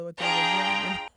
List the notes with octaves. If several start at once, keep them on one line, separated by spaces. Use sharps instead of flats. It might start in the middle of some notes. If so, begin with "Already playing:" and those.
D4 F4 G#4 G5 A#5